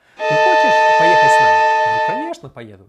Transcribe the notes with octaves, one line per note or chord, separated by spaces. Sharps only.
A4 D#5